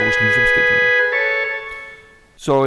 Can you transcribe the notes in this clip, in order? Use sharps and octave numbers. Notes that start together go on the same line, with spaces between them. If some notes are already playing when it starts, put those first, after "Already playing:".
Already playing: G#4 B4
A4 C#5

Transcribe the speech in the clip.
vores livsomstændigheder. Så